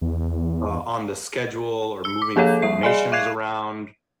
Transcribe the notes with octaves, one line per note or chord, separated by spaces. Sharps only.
E2
E6 G7
D6
F3 A#3 G#4 A4 C#5 F5
G3 E5 C7
G#4 D5 D#5 G#5
E5 F5 F#6 G#6 C7